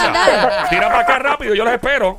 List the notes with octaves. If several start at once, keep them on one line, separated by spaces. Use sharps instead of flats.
D#5
F#5
F5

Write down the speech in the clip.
mandar? Tira para acá rápido, yo los espero.